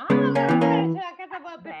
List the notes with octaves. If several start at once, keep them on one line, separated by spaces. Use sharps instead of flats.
C#3 G#3 B3
A#3 C#4
E3 B3
A#3 C#4